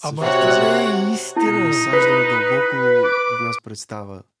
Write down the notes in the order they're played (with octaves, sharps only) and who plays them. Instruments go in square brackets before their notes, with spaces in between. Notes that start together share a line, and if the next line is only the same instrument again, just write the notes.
[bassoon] C3 [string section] F#4 C#5 F#5
[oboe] D#4 [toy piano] E4
[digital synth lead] B4
[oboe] D6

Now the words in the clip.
Ама това не е истина. Насаждана дълбоко в нас представа.